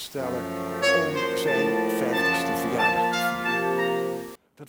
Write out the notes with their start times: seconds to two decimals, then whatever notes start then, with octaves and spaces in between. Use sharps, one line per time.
0.16 F#2 F3 A3
0.82 F#2 F3 A#3 C#5
1.15 C5
1.47 A2 F3 A#3 A5
2.13 F#2 C#3 F3 A#3 A5
2.79 A#2 F3 A#3 A5
3.13 F5
3.45 C3 F3 A#3 A5
3.78 A#5